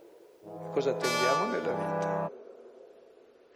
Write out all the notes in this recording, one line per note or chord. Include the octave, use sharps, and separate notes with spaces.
G#2 E3
D4
G2 E3